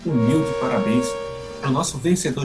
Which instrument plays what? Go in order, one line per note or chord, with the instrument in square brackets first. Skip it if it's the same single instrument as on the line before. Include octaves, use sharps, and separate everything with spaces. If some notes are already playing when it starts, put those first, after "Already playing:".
[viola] A#4 C#5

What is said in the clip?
humilde parabéns para o nosso vencedor